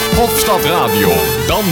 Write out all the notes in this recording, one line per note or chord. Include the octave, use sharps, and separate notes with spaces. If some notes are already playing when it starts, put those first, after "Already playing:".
Already playing: A2 A4
A4
A4
A#4
A4
G4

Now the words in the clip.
Hofstad Radio. Dan